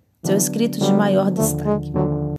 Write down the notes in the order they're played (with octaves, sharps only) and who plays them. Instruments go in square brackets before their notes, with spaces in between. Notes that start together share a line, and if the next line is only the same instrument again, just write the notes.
[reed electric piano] D3 F#3 B3 D4 [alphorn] E3
[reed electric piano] D3 F#3 B3 D4 [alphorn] G3
[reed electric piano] D#2 D3 F3 [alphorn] A3
[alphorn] G#3
[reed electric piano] D#2 D3 F3 [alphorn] F#3